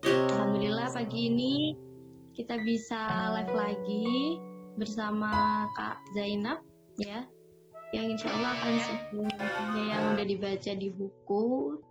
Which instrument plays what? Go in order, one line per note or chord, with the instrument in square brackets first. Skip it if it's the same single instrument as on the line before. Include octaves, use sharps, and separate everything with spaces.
[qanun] C3 G4 C#5 D#5
[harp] B6
F#3
B4
C#6
[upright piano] B5
[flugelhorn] E5
[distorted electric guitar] A#3 D5
[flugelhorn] D#5
[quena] G5
[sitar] B2 F4 F#4 [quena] D5
[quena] A5
D#6
[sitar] B2 D3 F3 [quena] F#4